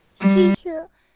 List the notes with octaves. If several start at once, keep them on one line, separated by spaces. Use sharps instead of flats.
G3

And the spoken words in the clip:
叔叔，